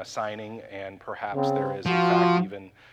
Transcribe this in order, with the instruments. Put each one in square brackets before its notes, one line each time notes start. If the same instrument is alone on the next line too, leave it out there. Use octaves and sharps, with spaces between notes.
[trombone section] C#3 C4
[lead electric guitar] F3 [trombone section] F4 F#4